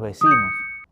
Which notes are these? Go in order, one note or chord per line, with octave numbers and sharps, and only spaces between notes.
D#6
G6
C#7